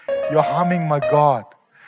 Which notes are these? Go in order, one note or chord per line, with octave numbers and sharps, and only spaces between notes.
C#5
D#5
F5
D#5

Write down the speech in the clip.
You're harming my God.